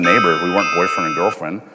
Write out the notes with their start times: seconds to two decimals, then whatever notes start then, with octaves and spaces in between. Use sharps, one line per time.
0.03 D#6 E6 G6 C#7 D#7
0.58 C7 D#7 E7